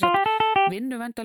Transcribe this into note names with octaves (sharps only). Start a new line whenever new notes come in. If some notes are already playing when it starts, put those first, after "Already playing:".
F4
G4
A4
A4
G4